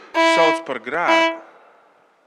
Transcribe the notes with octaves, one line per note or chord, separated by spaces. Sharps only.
E4
E4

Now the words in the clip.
sauc par grēku.